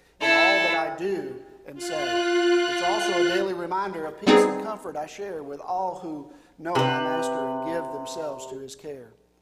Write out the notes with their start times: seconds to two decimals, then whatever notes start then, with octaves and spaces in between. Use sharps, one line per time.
0.21 E4 A4
1.74 F4 F#6
4.26 G3 B3 C4 D#4 G#4
6.75 C3 B4